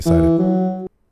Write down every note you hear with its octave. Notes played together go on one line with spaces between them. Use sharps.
E3
F#3